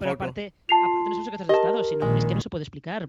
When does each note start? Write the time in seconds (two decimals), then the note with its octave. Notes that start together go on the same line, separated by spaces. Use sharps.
0.69 F4 A5 C7 F7
1.49 G4 A#4 D#5 A5
2.02 A#1 D#3 G#3